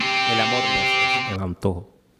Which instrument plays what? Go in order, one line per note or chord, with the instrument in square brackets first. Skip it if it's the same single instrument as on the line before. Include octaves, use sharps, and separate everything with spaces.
[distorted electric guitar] C4 G4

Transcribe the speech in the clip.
El amor no es eso. El antojo.